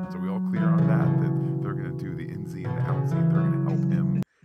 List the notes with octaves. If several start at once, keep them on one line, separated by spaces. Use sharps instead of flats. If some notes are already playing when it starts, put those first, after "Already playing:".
Already playing: F#3
E3
C#3
B2
B2
B2
C#3
E3
F#3